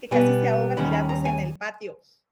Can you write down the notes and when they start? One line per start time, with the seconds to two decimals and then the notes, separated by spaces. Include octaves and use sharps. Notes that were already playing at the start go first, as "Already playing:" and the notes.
0.11 B2 G3 B3 G#5
0.77 D#2 D#3 G3 C#4 B5
0.93 B5
1.09 A#5
1.25 G#5